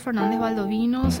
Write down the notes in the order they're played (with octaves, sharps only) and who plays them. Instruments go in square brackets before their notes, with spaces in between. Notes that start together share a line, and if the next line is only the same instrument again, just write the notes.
[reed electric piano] E4 A4 G5
[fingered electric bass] E2 F3 B3